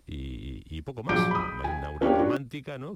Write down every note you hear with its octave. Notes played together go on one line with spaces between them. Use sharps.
A#1 F#3 D6 G6 D7
B5 D#6
G#5
A#3 C#4 D4 G4
D4 F#4